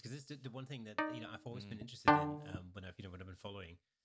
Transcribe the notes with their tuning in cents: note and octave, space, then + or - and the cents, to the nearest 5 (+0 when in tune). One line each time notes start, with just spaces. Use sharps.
D#4 -10 D5 +0
D3 +25 D4 +0 G5 +0